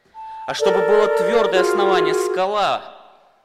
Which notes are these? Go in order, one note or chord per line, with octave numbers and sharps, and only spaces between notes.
A5
A4 A#4 D5
F4 F#4 G#4 A#4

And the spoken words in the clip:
а чтобы было твердое основание, скала,